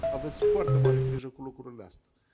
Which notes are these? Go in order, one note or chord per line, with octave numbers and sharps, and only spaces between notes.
E5
G#4
C3
G4